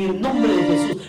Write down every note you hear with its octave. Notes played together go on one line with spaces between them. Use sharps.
D4 D5 F5 A#5 B5